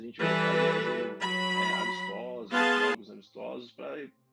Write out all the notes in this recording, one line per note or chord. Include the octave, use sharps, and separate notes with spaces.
E3 G3 A4 B4
F#3 B5
B3 G#4 F5 A5 C6